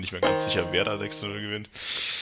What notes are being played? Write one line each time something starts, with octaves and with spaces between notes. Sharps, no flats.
D#3 E3 D#4 C5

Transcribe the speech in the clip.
nicht mehr ganz sicher, wer da 6 zu 0 gewinnt.